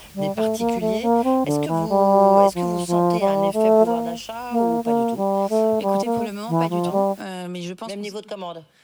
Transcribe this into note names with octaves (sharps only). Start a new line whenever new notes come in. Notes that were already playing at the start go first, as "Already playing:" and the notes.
G3
A3
A#3
A3
A#3
C4
D3
E3
G3
F3
F3
G3
A3
A#3
A#3
A#3
G3
A3
G3
A#3
E3
F3
G3